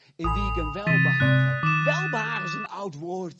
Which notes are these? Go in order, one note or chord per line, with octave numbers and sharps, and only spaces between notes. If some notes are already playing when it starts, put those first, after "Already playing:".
A1 G#5 B5 D#6
C3 E3 A6 B6 D#7
G#2 C3 D5 F#6
D#3 D6 E7